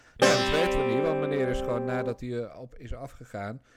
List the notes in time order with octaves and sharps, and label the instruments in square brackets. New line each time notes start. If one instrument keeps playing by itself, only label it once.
[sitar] G3 C4 C5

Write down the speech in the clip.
Ja. Nou, dat weten we niet. Want meneer is gewoon nadat hij eh, op is afgegaan...